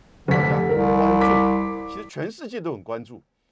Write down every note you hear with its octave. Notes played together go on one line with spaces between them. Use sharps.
F1 D3 B6
C2 A#4
D6 B6